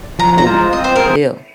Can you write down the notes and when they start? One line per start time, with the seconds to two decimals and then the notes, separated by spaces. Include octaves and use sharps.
0.19 F3 A#5
0.38 A#5
0.46 G#3 F4 C5
0.73 C4 D#5
0.84 C5
0.96 G#4 A#4 C5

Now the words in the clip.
五、六、